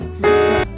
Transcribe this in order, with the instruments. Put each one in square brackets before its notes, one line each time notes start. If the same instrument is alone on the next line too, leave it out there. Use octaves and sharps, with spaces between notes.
[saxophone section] D3 G#3 D#4 F#4 [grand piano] G#4